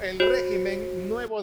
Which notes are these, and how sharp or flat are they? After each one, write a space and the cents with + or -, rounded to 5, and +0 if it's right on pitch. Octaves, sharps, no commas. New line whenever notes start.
F#4 -5 C5 +45